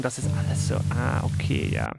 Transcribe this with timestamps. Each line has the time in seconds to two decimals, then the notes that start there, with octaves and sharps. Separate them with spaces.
0.22 F1 G2 D3